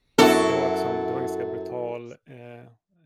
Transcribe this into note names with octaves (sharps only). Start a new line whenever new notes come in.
F#2 F#3 B3 D4 E4 F#4 A4 A#4